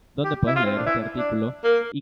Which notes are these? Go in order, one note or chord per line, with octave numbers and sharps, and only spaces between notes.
G4
E4
F4
C4
D4
E4
D4
A#3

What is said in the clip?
donde puedes leer este artículo y